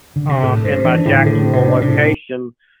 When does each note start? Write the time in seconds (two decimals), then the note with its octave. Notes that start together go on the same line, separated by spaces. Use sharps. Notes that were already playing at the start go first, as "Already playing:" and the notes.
0.16 D3
0.29 C3
0.43 A2 A3
0.64 G2 C5
0.84 E3 D4
1.06 A2 D3
1.26 D3 A3
1.47 C5
1.53 C3
1.68 D4
1.81 C3
1.88 A2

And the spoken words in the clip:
uh, in my Jacksonville location.